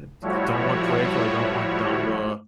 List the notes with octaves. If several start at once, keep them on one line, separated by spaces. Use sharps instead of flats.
A2 F3 G3 E4 F#4 C#5